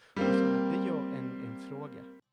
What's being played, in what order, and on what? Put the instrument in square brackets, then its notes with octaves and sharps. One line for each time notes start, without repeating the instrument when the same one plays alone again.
[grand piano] G3 A#3 C4